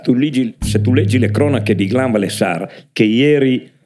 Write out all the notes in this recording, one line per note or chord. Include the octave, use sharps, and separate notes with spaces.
G#2 C#3